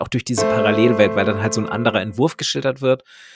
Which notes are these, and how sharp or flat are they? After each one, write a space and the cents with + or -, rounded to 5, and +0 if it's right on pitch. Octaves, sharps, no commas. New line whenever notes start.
A3 +0 C5 +0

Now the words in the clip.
auch durch diese Parallelwelt, weil dann halt so ein anderer Entwurf geschildert wird,